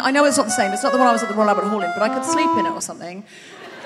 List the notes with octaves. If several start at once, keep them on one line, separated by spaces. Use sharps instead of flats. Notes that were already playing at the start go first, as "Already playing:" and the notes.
D#5
F#5
C#5
E5
G#4
F5
C4
E4